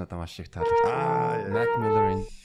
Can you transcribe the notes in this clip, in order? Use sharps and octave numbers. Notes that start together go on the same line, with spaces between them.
A#4
E2 C#3 E3 A4
A#4
A4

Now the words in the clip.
надад маш их таалагдсан. Аа Mac Miller-ийн